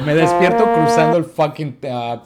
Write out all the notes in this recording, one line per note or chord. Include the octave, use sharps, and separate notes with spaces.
F3
A#3